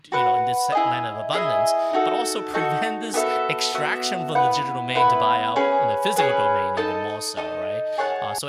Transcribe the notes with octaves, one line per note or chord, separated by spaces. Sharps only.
F#4 B4 F#5
E4 G#4 D#5
E4 G#4 D#5
D#4 F#4 A4
D#4 F#4 A4
B3 F#4 A4 E5
B3 F#4 A4 E5
B3 E4 B4 F#5
B3 E4 B4 F#5
C#4 G#4 B4
C#4 G#4 B4
D#4 A4 D#5 A5
D#4 A4 D#5 A5
G#4 C#5 F#5 A5